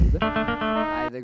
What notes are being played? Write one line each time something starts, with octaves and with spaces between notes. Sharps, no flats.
A3 D4
A3
A#3
A3
D#4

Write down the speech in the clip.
du det? Nei, det